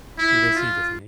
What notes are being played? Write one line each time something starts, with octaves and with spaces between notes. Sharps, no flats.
E4
F4